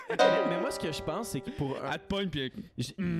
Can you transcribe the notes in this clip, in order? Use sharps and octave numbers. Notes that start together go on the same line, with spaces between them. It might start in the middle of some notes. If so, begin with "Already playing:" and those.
G3 C#4 C5 D#5 F#5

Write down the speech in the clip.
mais, mais moi, ce que je pense, c'est que pour un- Elle te pogne, pis j'ai,